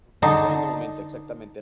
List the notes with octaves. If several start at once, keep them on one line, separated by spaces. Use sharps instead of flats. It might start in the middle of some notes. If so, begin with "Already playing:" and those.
D3 D#4 A5